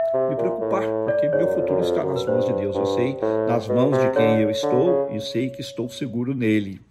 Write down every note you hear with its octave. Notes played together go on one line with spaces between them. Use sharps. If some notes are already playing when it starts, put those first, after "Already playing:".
Already playing: E5
C3
A#2
A2
D5
G#2 C#5
F#2
F2
F#2
F2
F#2
B4
G2 C5
G2
A2
B2
C3
D3 C#5
D3
C#3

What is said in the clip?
me preocupar, porque meu futuro está nas mãos de Deus. Eu sei nas mãos de quem eu estou e sei que estou seguro nele.